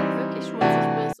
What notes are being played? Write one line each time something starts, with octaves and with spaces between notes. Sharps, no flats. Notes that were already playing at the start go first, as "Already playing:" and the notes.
Already playing: E3 G3 C4 D#4
C3 E3 A3 D4 F#4